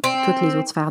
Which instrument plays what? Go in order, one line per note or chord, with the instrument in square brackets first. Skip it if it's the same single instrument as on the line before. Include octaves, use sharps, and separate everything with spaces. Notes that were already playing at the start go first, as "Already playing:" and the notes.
[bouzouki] C4